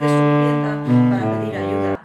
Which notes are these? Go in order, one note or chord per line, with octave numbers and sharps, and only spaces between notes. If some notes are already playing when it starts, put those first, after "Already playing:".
Already playing: D3
B2
A2
G2